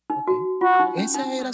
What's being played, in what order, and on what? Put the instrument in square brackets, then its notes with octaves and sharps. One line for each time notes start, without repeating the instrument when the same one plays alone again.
[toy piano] D#4
F#4
[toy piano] F4 [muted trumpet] F#4
[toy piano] D#4
C#4
D#4